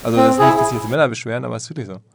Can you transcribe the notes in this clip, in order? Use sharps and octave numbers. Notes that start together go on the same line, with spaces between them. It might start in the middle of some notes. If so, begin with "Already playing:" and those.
C4
E4 G#4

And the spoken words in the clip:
Also das ist nicht, dass sich jetzt Männer beschweren, aber es ist wirklich so.